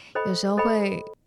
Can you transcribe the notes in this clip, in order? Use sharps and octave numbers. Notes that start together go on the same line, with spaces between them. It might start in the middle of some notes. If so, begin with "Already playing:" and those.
A4 C5 D#5 G5 B5
A4 C5 D#5 G5 B5